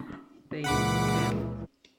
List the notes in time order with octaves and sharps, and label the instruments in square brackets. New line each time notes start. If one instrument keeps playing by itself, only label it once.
[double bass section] C#2 A#2 E3 [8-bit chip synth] F#5 B5 D6